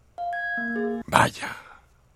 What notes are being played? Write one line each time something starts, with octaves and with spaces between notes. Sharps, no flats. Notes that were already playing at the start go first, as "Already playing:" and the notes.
F5
G#6
A#3
G#4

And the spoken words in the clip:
Vaya,